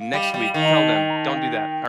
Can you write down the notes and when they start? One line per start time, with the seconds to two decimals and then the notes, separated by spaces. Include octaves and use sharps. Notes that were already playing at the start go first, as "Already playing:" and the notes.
Already playing: F5
0.13 G3
0.34 G3
0.54 D#3
0.65 A#5
0.75 A5
0.96 G5
1.10 A#5
1.16 A5
1.28 F5
1.37 G5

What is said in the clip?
next week, tell them, don't do that, all